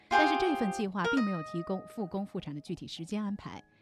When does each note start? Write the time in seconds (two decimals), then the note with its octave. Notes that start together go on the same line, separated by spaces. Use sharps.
0.11 F4 G4 G#4 C5
1.04 A#4
1.17 D#5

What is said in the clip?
但是这份计划并没有提供复工复产的具体时间安排。